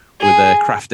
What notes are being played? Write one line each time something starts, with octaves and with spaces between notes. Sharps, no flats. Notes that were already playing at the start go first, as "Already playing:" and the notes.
G#4